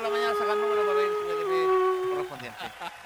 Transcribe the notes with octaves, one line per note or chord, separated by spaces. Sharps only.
G#4
F#4